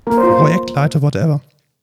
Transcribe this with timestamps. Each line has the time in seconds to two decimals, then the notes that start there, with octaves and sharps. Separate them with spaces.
0.07 A#3 A#4
0.18 C5
0.23 F4
0.28 C5